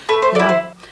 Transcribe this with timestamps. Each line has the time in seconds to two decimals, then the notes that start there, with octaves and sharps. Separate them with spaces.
0.09 A3 B4
0.22 C5
0.35 A4 D5
0.39 E4
0.49 C5